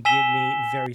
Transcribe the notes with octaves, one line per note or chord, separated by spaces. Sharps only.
G#5 E6 B6 E7 G7